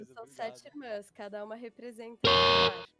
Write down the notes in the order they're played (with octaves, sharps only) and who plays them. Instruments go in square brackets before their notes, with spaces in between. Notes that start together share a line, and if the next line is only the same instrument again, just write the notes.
[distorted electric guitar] A#4 C#5